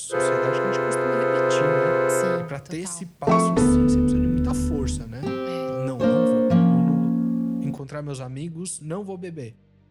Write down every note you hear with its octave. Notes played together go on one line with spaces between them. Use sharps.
C3 F4 G#4 A4 B4 C5
F3 A3 C4 E5 C#6
D#1 D2 B3 A4
C4 G4
A#3 D4 C5 C#5
F3 A#3 C#4